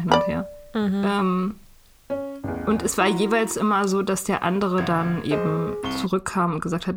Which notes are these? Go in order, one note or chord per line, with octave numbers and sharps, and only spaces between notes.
D5 B5
C#4 C#5
A1 E2
E4 F#4 A#5 C6
A1 D2 G#6
F1 G#4 C5 D#5
C2 C4 C#6 G7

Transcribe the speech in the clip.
hin und her. Mhm. Ähm, und es war jeweils immer so, dass der andere dann eben zurückkam und gesagt hat,